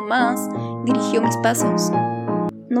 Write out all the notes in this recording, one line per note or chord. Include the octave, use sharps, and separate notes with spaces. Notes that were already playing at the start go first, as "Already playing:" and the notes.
Already playing: C6
G#3 C4 D#4
A#2
G#3 C4 D#4
A#2 A#5
F3 G#3 D#4
A#2 G#5
F3 G#3 D#4